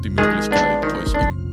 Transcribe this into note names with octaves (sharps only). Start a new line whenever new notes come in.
D#3 G#3 G#4
B3 D4
D#3
D4